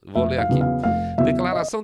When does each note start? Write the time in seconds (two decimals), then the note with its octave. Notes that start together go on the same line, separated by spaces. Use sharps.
0.15 F1 E5
0.38 F5
0.49 E2 C#3 F#3 B3
0.61 F5
0.83 F1 F5
1.18 E2 C#3 F#3 B3 E5
1.53 D#5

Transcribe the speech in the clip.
Vou ler aqui. Declaração